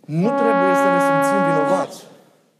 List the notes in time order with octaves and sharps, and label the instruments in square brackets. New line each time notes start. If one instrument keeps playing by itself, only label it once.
[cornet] C#4